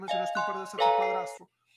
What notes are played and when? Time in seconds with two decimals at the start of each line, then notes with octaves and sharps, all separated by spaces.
0.08 D#5 F5 G#5
0.35 G#5 C6 F#6
0.78 A4 B4 C#5 F5 G#5 A#5
1.02 C7